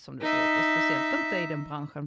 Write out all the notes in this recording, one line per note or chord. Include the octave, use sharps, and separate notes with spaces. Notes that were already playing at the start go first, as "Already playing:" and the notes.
D#4 E5